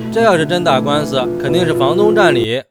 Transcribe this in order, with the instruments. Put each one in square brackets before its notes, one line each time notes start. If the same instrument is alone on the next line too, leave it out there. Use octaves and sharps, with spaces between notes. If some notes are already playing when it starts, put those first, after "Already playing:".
Already playing: [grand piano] B2 A3 E4
[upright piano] C3
D3
[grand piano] B2 A3 E4 [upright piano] E3
[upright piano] E3
F3
[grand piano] B2 B3 E4 [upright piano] F3
[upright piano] F3
F3
[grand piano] B2 B3 E4 [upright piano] G3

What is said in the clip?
这要是真打官司，肯定是房东占理。